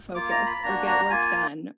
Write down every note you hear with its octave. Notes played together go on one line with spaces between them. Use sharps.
A#3 F4 D6
A#5
B5
A#3 D4 F#4 A#5
A#5
A#3 F4 G#5